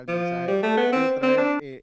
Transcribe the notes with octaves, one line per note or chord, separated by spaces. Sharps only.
F3
G3
A3
B3
C4
C4
D4